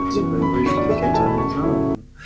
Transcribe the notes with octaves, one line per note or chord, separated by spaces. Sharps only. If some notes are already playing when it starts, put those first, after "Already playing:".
Already playing: F#2 C#6
E3 B3
F#2 B5
B5
D3 F#3 C#4 C#6
D5
E2 E5
G#5
B2 A3 E4 A5
B5
F#2 C#6
C#3 F#3 A3 E4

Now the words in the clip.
it You're very briefly, didn't I? right? No, no, no.